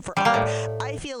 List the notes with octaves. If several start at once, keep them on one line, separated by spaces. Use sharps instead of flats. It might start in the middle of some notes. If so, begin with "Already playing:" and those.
G3
A#3
A2